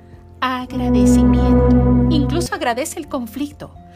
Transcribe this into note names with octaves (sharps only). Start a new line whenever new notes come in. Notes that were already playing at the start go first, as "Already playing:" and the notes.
C2 B3